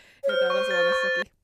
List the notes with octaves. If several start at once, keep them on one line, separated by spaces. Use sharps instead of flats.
C#5
C5 F6
C#6
A6
C#6